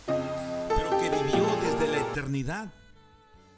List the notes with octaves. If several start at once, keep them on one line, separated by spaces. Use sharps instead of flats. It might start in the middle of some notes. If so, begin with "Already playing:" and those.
F2 C#3 F3 D#5
A4
G4
G#4
A#2 F3 G#3 G4
A4
G#4
A#4
A#4
A4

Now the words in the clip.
pero que vivió desde la eternidad